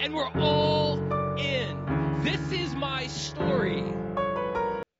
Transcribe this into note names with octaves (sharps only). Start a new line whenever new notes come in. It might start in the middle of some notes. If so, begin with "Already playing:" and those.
Already playing: E2 A4
F#1 F#2 D3 F#3
D5 D6
D2 C#3 E3
A1 G2 D3 F3
C#5 C#6
B4 B5
A#4 A#5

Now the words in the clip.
And we're all in. This is my story.